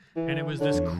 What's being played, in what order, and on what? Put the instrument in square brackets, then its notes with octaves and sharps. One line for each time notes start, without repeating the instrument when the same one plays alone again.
[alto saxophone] E3
[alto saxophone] D3 [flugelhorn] C#5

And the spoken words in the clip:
And it was this mm-hmm.